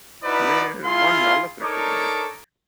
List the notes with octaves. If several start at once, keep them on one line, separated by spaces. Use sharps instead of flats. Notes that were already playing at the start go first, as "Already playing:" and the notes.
D#4 E4 F#4 B4 D5 B5
E4 F4 G#4 F5 C6
D4 D#4 A4 A#4 C#5 D6